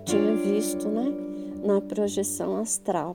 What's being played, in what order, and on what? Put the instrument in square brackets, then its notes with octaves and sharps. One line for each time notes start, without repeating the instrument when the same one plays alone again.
[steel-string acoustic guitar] F#3 G3 D4 F4 C#5 D5